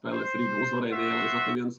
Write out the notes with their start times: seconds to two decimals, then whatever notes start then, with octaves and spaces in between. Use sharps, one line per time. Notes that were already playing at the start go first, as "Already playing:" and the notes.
0.13 C5
0.91 F4 F#4 C5 E5 F#5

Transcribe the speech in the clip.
spēlēs Rīga uzvarēja, neielaižot nevienas